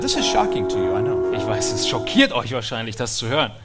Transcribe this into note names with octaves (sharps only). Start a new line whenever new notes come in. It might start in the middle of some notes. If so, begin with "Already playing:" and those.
Already playing: F#4 G#4 A#4
F#3 A#3 C#4 E4
F#3 C#4 E4
A#4
F#3 C#4 E4 G#4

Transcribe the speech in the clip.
This is shocking to you, I know. Ich weiß, es schockiert euch wahrscheinlich, das zu hören.